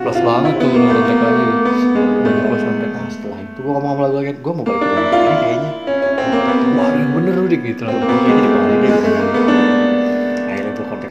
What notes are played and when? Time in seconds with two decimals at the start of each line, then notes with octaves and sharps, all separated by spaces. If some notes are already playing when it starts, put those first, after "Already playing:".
Already playing: F4 F#4
0.15 F4
0.45 E4
0.60 B3
0.74 A#3
0.90 A3
1.05 A#3
1.27 A3
1.36 A#3
1.65 B3
1.95 G#3
2.25 A3
4.66 A#3
4.81 D4
4.97 E4
5.12 F4
5.26 E4
5.87 C#4
6.02 C#4
6.18 C4
6.32 A#3
6.48 B3
6.78 C#4
7.88 C4
8.01 A#3
8.09 B3
8.28 G#3
8.48 A3
8.69 G#3
8.89 G#3
9.04 A3
9.19 A#3
9.34 B3
9.48 D4